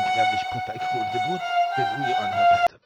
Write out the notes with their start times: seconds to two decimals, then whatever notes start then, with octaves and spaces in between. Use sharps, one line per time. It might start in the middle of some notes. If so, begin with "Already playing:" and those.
Already playing: F#5
0.80 F#5
1.10 F#5
1.41 F5
1.72 G5
2.02 F#5
2.33 F5